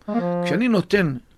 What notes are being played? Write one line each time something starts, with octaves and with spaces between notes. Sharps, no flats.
G#3
A#3
F3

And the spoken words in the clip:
כשאני נותן